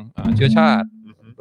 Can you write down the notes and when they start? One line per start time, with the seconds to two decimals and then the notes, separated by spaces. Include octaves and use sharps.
0.18 D#3
0.25 A#3
0.32 G#2
0.38 C3
0.45 A3